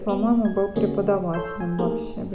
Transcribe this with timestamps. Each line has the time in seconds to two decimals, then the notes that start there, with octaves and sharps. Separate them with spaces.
0.08 G3 B3
0.45 G#6
0.75 D3 A#3 C#4 F#4 G#4
1.34 A4 C#5 C6 E6 G6
1.60 G#5
1.78 A3 A#3 D#4 G4 G#4 A#4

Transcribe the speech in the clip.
по-моему, был преподавателем вообще в